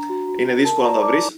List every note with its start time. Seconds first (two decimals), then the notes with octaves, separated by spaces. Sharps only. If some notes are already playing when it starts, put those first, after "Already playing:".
Already playing: D4 A#5
0.09 F#4
0.28 F#4
0.47 F#4
0.65 A#4 A5
0.84 D5 A#5
1.03 D5 D6